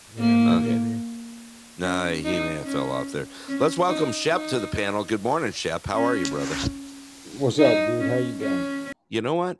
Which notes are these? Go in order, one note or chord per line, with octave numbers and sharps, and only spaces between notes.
A#3
C#4
D#4
C#4
C#4
D#4
D#4
C#4
D#4
C#4
C#4